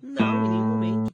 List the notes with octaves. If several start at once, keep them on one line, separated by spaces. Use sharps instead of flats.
A2